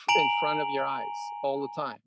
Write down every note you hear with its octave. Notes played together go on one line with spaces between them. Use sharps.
G#5 A#5 D7 F7 F#7